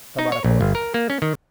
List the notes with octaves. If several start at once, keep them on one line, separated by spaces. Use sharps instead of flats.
D#4
C#5
A#1
G1
A#4
A#3
C#4
D#3